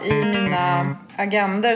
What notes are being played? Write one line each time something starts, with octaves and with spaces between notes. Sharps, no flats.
D3
A#3
A#3
D3
C#3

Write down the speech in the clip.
i mina agender